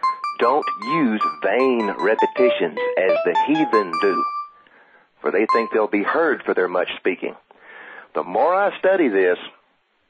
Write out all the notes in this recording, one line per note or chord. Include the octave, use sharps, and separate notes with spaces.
C6
D6
C6
D6
C6
D6
C6
B5
B5
A5
D5
B4
D5
E5
A5
G#5
C6
D6
C6